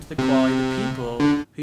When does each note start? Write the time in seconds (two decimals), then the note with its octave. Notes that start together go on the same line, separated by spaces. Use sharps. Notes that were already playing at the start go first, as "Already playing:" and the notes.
0.18 C3
1.20 D3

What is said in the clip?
to the quality of the people who